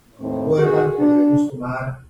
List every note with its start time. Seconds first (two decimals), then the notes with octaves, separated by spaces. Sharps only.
0.20 D#2 A2 C4
0.57 F#4 G#4
0.99 D4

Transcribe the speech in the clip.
nos recuerda lo que debemos tomar